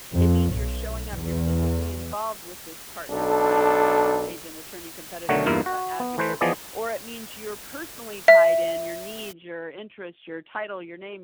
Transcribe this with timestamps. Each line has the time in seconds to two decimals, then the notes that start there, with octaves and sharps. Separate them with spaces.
0.13 F2
0.52 B1
1.10 E2
3.11 B1 D4 A4
5.29 B1 D3 D#3 F#3 A3 F#4
5.46 E2 G2 A#3 E4 F4
5.66 F#4
6.00 B3
6.18 E3 A3 B4 C5
6.41 E3 F3 B3 G#4 D5 D#5
8.28 E5